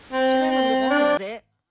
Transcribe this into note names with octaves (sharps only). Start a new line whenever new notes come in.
C4
C4
D4